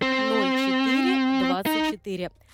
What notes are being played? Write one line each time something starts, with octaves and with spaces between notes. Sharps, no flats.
C4
D#4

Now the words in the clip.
04 24.